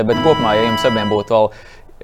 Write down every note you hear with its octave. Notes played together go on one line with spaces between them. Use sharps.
F2 A2 D#3 E4 B5